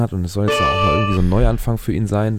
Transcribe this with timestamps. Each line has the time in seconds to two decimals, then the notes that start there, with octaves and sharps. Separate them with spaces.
0.48 A4 D5 D6 D#7 F#7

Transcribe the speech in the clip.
hat und es soll jetzt da auch mal irgendwie so ein Neuanfang für ihn sein